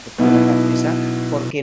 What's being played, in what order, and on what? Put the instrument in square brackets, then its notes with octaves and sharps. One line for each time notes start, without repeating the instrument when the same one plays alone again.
[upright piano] B1 B2 B3 E4